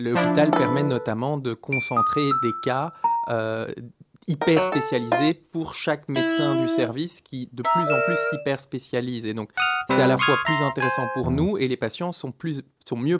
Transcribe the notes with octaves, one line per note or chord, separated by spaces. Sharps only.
F3 D4 E4
A4 B4
D7
D#6
E6
A#5
A#4
F#3
A4
F4
E4
E5 A#5
A#4 D5 E7
F#5 D#6 F6
C3 G3 C4 B4
C6 C#6 D#6 F6 G#6
E5 A#5 C6
C5 G#5
E2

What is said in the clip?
L'hôpital permet notamment de concentrer des cas euh, hyper spécialisé pour chaque médecin du service qui de plus en plus s'hyper spécialise. Et donc, c'est à la fois plus intéressant pour nous et les patients sont, plus, sont mieux